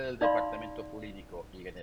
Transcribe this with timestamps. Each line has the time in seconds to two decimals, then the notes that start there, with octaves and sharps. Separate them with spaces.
0.21 D#4 D5 F5 B5 C6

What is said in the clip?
del Departamento Jurídico, Irene